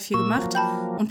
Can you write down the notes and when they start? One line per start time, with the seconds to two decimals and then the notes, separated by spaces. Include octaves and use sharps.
0.14 A#2 A#3 C#6 E6
0.38 F3 F#3 A#3
0.55 G5 A5 B5 G6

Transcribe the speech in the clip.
vier gemacht und